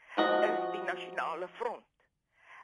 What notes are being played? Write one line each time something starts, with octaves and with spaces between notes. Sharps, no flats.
F3 F#4 D#5